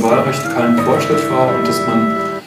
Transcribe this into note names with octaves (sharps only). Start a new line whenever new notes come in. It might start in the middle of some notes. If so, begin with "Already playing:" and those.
Already playing: G2
G#1 E5
E3 F5
E5
G#1 D#5
E5
E3 E5
G3 E5
E3
G3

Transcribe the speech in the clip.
Wahlrecht kein Fortschritt war und dass man